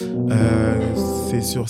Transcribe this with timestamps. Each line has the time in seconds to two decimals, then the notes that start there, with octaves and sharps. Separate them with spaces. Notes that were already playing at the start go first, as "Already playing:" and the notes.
Already playing: F#3 A#3
0.14 B2
0.41 E2
0.68 C4
0.96 G3
1.23 G3